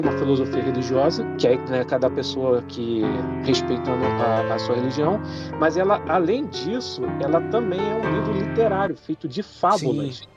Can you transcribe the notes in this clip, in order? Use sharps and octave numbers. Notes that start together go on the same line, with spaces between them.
F#2 C#3 C5
F4
F4
F#2 D#3 F#4
F#4
F#4
A4
F#2 C#3
F2 C3 D#3 F#4
F4
A4
A2 A4
C#5
C5
F2 D#3
A#4
A#4
A4
F#2 C#3
F#4
F#2 D#3 F4
F#4
F#4
A4
F2 C3 D#3 C5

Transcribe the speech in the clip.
uma filosofia religiosa, que é né, cada pessoa que respeitando a, a sua religião, mas ela, além disso, ela também é um livro literário feito de fábulas.